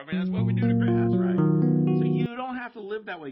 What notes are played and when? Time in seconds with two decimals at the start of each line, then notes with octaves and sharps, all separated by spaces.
0.12 F#3
0.38 A#2
0.62 A#3
0.88 F4
1.13 F#3
1.38 D#3
1.62 B3
1.87 F#4